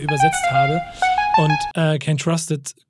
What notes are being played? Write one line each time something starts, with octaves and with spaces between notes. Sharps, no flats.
G#5
G5
F#5
F5
F5
F#5
G#5
A5
G#5